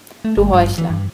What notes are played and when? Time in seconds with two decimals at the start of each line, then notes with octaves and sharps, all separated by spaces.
0.25 A3
0.37 G#1
0.53 G2
0.78 E3
0.90 G2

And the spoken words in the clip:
Du Heuchler,